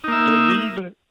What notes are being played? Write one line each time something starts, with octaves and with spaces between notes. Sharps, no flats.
A#3 D#4 E5